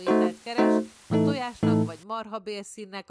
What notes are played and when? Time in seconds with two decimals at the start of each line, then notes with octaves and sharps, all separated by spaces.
0.07 A3 D#4 F#4 C5
0.58 A3 D#4 F#4 C5
1.10 A2 E3 A3 D#4 A4
1.63 A2 E3 A3 D#4 A4